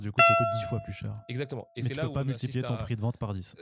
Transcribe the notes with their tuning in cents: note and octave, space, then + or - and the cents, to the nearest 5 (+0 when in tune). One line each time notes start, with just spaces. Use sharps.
E5 +40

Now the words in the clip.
du coup, te coûte 10 fois plus cher. Exactement. Et Mais tu là peux où pas multiplier ton à- prix de vente par 10.